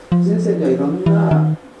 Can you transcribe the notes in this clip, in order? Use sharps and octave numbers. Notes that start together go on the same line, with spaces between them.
F3
E3
D#3